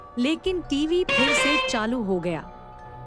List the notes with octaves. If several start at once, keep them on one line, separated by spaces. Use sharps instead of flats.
C#5
A#4
D5
C5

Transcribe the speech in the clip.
लेकिन टीवी फिर से चालू हो गया।